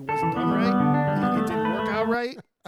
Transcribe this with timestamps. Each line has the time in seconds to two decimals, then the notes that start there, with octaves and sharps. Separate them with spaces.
0.09 A4
0.23 E3
0.36 B3
0.51 G3
0.65 B3
0.80 D3
0.94 D4
1.08 G3
1.23 B3
1.37 A3
1.50 A3
1.65 B4
1.79 A3
1.94 A3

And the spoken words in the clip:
wasn't done right. It, it didn't work out right.